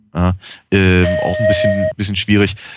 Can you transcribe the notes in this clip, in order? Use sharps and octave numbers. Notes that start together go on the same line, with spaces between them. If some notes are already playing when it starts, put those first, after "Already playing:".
D#5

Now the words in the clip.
Ja, ähm, auch ein bisschen, bisschen schwierig.